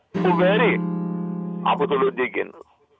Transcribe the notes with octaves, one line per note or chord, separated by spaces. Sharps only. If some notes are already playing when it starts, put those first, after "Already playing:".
F3 G3 G#3 D#4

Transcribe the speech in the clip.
φοβερή από τον Λοντίγκιν.